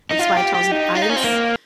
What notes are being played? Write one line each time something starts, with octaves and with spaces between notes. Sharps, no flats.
D#4
F4
G4
G4
D#4
F4
D#4
C#4
C4
A#3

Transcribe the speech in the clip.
Und 2001